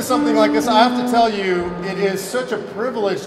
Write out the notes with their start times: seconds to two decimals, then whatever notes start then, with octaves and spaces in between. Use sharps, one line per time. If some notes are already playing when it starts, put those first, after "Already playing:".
0.10 D4
0.63 B3
1.48 F3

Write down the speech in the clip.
something like this, I have to tell you, it is such a privilege